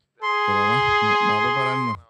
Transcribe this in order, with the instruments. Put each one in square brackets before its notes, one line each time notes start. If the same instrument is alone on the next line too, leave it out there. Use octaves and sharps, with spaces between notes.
[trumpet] G#4 [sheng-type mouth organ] C6